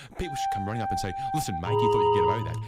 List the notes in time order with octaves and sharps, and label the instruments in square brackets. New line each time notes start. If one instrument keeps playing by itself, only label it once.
[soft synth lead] G5
[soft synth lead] A2 [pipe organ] G#4 A#5 B5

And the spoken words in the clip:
People should come running up and say, Listen, mate, you thought you'd get away with that.